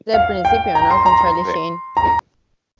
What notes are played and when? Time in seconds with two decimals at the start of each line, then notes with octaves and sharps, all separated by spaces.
0.14 F5
0.45 G5
0.75 A#5
0.90 C6
1.06 A#5
1.21 C6
1.97 A#5